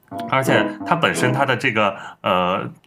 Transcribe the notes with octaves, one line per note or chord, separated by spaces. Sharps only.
G2
E3 G#3 B3 D#4
G2
E3 G#3 B3 D#4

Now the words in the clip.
而且它本身它的这个呃